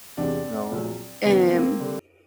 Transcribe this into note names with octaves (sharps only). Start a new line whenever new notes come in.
E1 E2 C3 E3 G#3 C4 D4
A#1 A#2 F#3
F#1 F#2 D#3 B3 C#4
A#3 C4
D3 G3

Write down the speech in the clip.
No, Em,